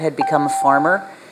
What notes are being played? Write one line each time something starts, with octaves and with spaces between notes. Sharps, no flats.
G5